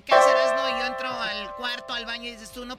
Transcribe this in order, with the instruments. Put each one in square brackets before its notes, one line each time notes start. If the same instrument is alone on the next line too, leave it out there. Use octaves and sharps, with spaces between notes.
[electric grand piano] C5 D5 E5 G5 C#6